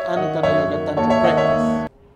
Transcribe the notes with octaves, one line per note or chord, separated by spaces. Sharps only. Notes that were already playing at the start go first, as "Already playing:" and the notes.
Already playing: C#5 E5
D#3 D#5 F#5
F#2 C#5 E5
D#3
D#2 A4 C#5
C#5 E5
D#3 D#5 F#5
C#5 E5
D#2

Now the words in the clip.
Anuttara Yoga Tantra practice,